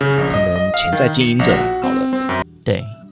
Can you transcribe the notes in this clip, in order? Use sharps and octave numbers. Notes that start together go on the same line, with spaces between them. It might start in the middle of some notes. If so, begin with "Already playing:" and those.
C#3
A#1
D#5
D#5
F5
D#3
C#7
A#1
F#4
C4
C4
F#2